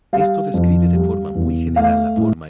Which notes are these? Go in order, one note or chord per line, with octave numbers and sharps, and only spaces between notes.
G3 F5
F2
G3
E2
A3 F5
A2